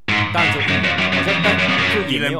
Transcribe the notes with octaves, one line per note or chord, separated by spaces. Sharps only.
G#2
G#2
F#2
F2
F#2
F#2
F2
F#2
F#2
F2
F#2